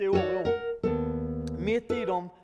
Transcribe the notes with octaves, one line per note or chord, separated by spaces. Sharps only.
F#4 A4 A#4 C#5 D5
A#4 F#5
D#2 B3 A4
A4 B4